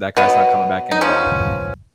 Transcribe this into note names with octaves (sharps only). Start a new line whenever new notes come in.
B2 F#3 B3
D#4
C#3 F3 B3 C#4